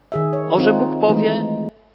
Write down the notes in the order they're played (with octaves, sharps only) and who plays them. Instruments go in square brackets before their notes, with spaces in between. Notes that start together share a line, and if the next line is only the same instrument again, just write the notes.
[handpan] D#3 G#4 E5
C#5
C4 D#4 F4
E3 G#3 A3 D#4